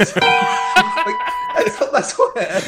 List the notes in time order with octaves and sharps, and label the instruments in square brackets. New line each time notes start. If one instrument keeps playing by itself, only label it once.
[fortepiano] A#4 F#5 [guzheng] G5 [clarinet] B5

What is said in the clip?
it's, like that's, that's what it